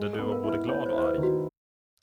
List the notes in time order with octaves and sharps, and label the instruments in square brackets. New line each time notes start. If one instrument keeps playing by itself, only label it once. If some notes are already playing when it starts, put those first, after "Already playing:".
Already playing: [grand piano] G#3
[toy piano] A4
[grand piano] B3
[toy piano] A#4
[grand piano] E4
[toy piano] B4
[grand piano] B3 [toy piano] C#5
[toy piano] C5
[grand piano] E4
[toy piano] C5
B4
[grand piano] D#3
[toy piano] F#4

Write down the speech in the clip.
Där du var både glad och arg.